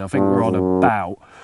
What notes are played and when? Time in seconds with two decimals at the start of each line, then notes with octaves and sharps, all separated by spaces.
0.14 G2
0.44 F#2